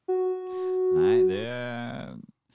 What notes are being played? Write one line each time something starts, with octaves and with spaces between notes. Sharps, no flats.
F#4